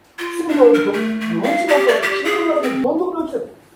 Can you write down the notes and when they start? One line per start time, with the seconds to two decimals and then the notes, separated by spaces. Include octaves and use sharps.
0.19 F4
0.48 D4
0.74 A#4
0.93 A3
1.20 A3
1.43 F5
1.68 G4
1.88 D5
2.02 G4
2.25 G#4
2.63 C4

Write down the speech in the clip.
罪と無一文と貧困の中でどんどん落ちて